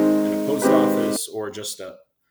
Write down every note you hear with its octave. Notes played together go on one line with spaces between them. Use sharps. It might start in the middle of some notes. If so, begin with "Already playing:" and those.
Already playing: D#3 G#3 C4 D#4
D#3 G#3 C4 G4 B4